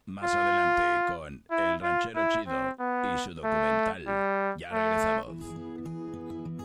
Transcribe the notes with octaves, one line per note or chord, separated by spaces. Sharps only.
F4
E4
F4
E4
C4
B3
A3
G3
A3